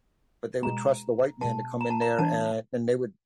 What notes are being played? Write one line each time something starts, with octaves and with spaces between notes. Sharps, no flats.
B2 G#3 B3 A#5
B2 G#3 B3 A5
A#5
A5
A#5
E3 G3 B3 D4 A5